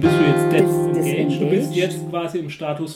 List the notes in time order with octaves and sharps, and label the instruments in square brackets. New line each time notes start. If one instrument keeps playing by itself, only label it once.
[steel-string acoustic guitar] D#3 F3 F4 G4